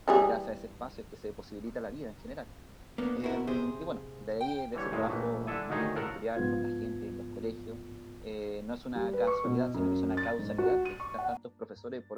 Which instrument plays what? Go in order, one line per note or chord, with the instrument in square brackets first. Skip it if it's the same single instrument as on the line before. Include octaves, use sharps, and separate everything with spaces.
[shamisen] E3 G3 G#4
[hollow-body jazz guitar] A#3 B3 [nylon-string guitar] D4
[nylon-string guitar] C4 E4 [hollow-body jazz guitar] F#4 A#4
[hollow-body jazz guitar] C3 C5 [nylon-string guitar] G#4
[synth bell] G5
[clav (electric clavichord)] D3 E3 G3 C#5
F2 A2 D#3 G#3
A#1 E3 A3 A#3
D3 D4 E4 A4 G#5
D2 D#3 D#4 G#4 C#5 G#5
A2 F4 F#4 A4 A#4 F#5
[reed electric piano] C#2 G#2 F3 B3 F4 G#6
[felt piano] G3
B4
C#6
B2
F#2
A6
G#2
F#4
D#7
C#6
F#5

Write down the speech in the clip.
gracias a ese espacio es que se posibilita la vida en general. Em, y bueno, de ahí, de ese trabajo más bien territorial con la gente en los colegios, eh, no es una casualidad, sino que es una causalidad que existan tantos profesores por